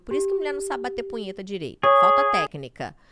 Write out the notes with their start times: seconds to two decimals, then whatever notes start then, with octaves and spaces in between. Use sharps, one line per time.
0.11 G4
1.83 G#4 C#5 C#6